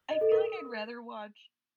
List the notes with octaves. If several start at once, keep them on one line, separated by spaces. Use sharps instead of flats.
D#5
A4
A#4